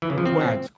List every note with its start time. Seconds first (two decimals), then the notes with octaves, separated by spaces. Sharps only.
0.02 E3
0.10 C#3
0.18 F3
0.26 C4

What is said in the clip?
Ah,